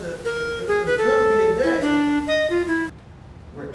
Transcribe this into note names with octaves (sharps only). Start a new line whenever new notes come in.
A#4
G#4
B4
A4
E4
D4
D#5
F4
E4